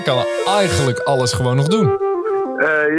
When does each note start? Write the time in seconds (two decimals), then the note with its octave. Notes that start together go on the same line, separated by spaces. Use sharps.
0.14 D5
0.39 A4
0.45 B4
1.69 A4
1.84 G4
1.99 G4
2.14 F4
2.23 A4
2.30 G4
2.45 C4